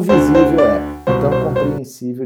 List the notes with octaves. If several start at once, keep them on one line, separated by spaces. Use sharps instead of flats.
D2 D3 C5
C5
D5
C2 B2 C5
C5
C5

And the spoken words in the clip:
visível é, tão compreensível